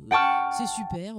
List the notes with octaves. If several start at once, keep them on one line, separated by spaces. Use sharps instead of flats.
F#5 G5 A5 C#6 F6